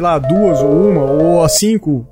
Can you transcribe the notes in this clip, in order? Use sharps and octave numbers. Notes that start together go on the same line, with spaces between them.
E5
D#5
C5
G#4
A4
C5
A4
C#5
D#5